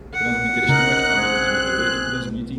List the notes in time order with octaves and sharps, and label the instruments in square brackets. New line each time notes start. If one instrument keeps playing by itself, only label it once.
[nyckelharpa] F#5
[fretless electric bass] C#3 [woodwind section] D#4 A#4 [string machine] F#6
[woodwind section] C4 G#4